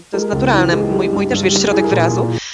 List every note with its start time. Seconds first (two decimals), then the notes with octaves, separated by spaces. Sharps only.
0.14 G#3 A#4
0.33 C#2
0.53 E3
0.73 G#3
0.91 G3 G4
1.12 G2
1.31 G2
1.51 G3
1.70 E4 G#4
1.84 A#4
1.91 A#2
1.97 G#4
2.10 A#2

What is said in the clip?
To jest naturalne, mój, mój też wiesz, środek wyrazu.